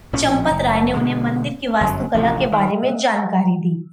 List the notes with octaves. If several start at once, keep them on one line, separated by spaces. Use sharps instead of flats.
A#1 A2 F3 C#4
F#1
B2 D3 G#3
G1 F#2 F#3
A1 G2 C3 F3
D#3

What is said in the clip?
चंपत राय ने उन्हें मंदिर की वास्तुकला के बारे में जानकारी दी।